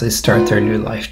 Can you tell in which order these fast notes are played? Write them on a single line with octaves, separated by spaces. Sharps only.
D#4 B3 F4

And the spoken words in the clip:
they start their new life